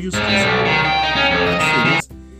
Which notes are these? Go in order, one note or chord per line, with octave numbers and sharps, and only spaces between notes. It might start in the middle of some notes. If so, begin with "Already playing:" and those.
G#2
G3
B1
D#3
G5
D#4
C#4
F2
D#5
D#3
E3